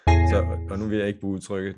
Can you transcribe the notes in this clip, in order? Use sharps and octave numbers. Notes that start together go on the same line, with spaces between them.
E2 A2 G#5 A#6 C7